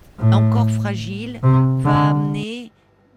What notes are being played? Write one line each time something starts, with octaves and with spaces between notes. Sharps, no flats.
A2
C3
D3